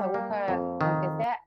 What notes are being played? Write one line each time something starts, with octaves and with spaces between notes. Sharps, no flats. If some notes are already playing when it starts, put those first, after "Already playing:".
Already playing: G3
A#3
F2
D#3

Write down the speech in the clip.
agujas, aunque sea